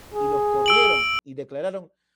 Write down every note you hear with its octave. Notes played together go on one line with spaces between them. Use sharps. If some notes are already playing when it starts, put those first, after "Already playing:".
G#4
E6 D7 F#7